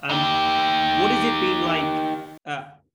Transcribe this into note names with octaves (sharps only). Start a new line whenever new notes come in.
D#4 G4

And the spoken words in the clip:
Um, what has it been like, uh,